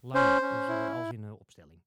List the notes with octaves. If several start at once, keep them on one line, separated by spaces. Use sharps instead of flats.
C#4 C5
C#4
E4